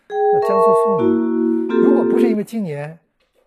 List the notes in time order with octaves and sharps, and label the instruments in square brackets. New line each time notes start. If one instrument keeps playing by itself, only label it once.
[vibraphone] G#4 G5
A#4 E5 A5 C#6
A#3 E4 F#4
A#3 C4 F4 G4 A4